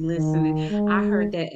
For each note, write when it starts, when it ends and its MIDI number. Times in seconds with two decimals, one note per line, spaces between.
0.16 0.64 51
0.70 1.26 56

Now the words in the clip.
listening, I heard that